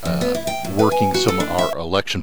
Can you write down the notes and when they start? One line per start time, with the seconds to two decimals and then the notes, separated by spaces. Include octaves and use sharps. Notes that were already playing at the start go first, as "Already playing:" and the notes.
0.05 F2
0.21 B3
0.35 E4
0.47 G5
0.65 A2
0.79 B4
0.92 G#5
1.14 F#4
1.28 A4
1.40 D4
1.58 E5